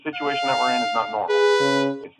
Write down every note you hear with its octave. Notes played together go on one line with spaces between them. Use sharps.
F5
G#4 B4
C#3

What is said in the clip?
situation that we're in is not normal. It's